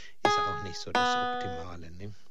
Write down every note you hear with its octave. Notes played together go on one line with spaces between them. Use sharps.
G#4
B3